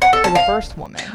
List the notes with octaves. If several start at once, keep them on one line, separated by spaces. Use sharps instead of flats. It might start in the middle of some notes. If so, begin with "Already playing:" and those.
F#5
A4
A5
F5